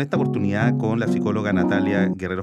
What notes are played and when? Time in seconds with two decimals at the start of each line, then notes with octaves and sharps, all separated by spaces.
0.15 C#3 G#3 B3 F#4
0.61 C#3 G#3 B3
1.06 F#3 B3 F4
1.52 F#3 C#4
1.57 B3 F4
1.64 D#4
1.75 C#4
1.86 D#4
1.97 F#3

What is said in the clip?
esta oportunidad con la psicóloga Natalia Guerrero